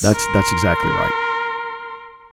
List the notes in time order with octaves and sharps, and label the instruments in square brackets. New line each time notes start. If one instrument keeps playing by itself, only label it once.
[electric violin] A#4 C6